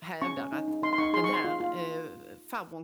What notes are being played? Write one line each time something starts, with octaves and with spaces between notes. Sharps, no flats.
C#4 C#6
C#4
D#4
D#4
D#4 C6
C6
D#4 C#6
G#4 C6
C#6
C5 C6
F4
F4